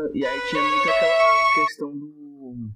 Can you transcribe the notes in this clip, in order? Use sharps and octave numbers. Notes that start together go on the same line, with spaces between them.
B4
C#5
E5
C#6